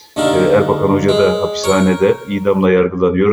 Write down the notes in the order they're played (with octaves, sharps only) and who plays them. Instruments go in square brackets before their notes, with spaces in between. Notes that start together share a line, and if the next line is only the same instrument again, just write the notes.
[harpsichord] D#2 D3 D#3 F5
G#3
A#4 C#5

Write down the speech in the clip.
E, Erbakan Hoca da hapishanede idamla yargılanıyor.